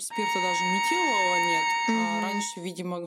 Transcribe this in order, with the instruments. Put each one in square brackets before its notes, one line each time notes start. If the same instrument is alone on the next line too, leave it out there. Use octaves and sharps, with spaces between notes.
[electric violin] A#5 C#7